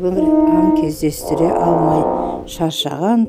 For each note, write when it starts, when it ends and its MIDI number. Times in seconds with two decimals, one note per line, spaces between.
0.17 0.87 63
0.17 0.87 64
1.20 2.44 35
1.20 2.44 41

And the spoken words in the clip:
бір аң кездестіре алмай шаршаған